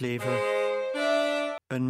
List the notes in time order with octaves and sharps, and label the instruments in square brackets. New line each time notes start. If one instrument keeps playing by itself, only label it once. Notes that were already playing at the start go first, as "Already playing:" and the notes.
[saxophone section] G#3 D#5 [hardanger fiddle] C5
[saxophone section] D4 [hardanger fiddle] E5 D6